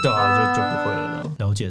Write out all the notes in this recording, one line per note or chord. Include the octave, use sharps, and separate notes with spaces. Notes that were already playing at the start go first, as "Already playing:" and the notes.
Already playing: E6
B3
D4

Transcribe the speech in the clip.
对啊，就就不会了，这样了解。